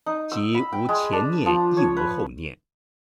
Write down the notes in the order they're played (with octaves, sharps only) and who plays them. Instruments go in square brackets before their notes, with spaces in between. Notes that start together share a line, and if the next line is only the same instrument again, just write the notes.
[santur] D#4
E6
B5
G5
G#3
D4
F3
C#5
B4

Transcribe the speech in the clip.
即无前念亦无后念，